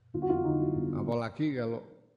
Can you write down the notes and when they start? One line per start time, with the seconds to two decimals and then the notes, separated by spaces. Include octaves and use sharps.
0.14 G1 F4
0.22 F#4
0.29 F2 F4
0.44 D3 D#4
0.60 F#3 E4
0.75 G1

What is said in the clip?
Apalagi kalau